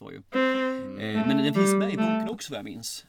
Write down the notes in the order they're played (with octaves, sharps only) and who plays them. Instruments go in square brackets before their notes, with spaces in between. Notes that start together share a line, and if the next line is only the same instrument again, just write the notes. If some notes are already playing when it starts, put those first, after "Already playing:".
[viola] C4
A3
G3
A3